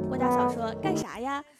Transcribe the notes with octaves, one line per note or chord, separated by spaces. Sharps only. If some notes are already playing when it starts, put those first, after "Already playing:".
Already playing: F#2 D#3 F#3 A3 C4
B3
D#3 A3 E4 G4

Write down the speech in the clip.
郭大嫂说：“干啥呀？”